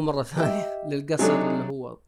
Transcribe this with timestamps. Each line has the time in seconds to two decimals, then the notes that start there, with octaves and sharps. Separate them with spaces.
0.37 G4 D#5 E5
1.19 C3 F#3 G#3 D4 D#4 A4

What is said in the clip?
مرة ثانية للقصر اللي هو